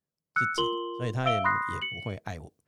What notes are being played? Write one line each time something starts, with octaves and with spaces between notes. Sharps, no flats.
E6 F#6 C#7
F4 A#4 C6 F#7 G7
E5 F5 E6 D7 G7
B5 C6 D#6 F#6 A#6 C7
C#7 F#7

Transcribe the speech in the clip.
自己，所以他也也不会爱我，